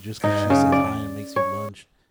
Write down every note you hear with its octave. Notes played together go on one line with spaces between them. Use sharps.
D#4
C#3
D5
C#5